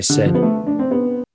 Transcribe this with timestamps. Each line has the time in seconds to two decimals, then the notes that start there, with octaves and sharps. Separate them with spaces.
0.09 D3
0.26 F3
0.35 B3
0.42 A3
0.67 D4
0.79 C4
0.91 B3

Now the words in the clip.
said,